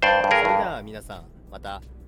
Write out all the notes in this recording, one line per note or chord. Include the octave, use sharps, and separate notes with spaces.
G2 C5 D5
G2
G#4 A#4
G2